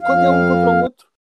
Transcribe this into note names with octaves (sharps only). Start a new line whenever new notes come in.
F2 F5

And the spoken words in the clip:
Quando é um contra o outro,